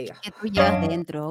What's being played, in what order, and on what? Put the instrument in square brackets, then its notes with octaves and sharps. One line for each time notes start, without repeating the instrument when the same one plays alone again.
[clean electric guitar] F#2 D4 [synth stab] C#5 D#5 F5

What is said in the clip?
diga? que tú llevas dentro.